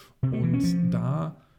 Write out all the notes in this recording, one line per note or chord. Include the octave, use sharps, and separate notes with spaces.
C3
A3
E3
C#4
F3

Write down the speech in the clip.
Und da